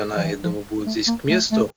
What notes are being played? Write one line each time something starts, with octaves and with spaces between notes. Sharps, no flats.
F3
E3
F3
A3
A#3
A3
A3